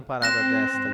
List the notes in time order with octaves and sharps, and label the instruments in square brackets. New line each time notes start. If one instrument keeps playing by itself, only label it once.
[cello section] C4 [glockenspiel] F#6 A#6 E7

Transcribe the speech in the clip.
uma parada dessa, tá uhum.